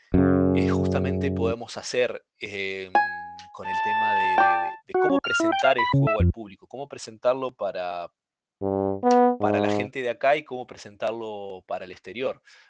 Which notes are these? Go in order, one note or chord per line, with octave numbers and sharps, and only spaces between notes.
F#2 C#3
G#5
A5
D5 G5
F#4
C#4
F6
E4
G5
F5
B5
C#3
E5
F2
G2
B3
G#2